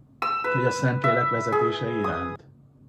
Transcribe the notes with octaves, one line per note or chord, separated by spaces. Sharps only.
E6
B4
E5
G#4
D#6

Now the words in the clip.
vagy a Szentlélek vezetése iránt.